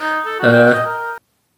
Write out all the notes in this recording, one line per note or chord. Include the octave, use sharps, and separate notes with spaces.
D#4
A4
F#4
G5
D#5
A#4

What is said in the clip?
Äh,